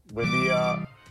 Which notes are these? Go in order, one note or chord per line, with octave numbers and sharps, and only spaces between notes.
C3 E3 G3 D6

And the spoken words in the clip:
Buen día,